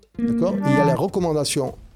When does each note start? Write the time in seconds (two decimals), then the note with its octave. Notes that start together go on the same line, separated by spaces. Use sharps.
0.19 A#3
0.48 G3
0.63 D4
0.78 E3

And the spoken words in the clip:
d'accord, et il y a la recommandation